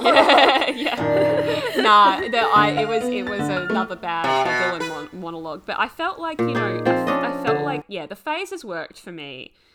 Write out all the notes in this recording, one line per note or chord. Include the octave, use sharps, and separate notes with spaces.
A5 B6
F#2 A#2 D#3 D4
A#6
A4
D3
F5
B3
A6
D3
F6
A3
C3
B2
B4
A#2
D#4 G#4 D5
F3 C4
C#4 D4 D#5
D3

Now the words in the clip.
yeah, yeah. nah, the, I it was it was another bad a villain mon- monologue, but I felt like you know I, f- I felt like yeah the phases worked for me,